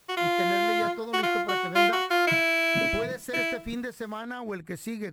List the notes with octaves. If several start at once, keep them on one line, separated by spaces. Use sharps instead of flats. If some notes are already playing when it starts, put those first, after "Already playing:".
F#4
F4
F#4
F4
F#4
F4
F#4
F4
E4
E4